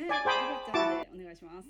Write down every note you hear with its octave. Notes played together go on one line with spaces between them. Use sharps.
D5 G#5 D6
G#4 C5 G5 B5 D6 D#6
E4 F#4 A5 D6